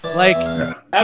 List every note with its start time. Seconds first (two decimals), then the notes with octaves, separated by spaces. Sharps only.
0.04 E3 D5
0.25 E5
0.35 E2
0.46 F5